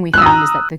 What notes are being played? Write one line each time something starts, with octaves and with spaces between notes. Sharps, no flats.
A#5 D#6 E6 F#6